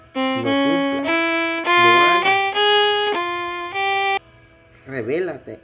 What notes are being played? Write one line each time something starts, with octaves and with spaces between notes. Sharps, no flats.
C4
C#4
E4
F4
G4
G#4
F4
G4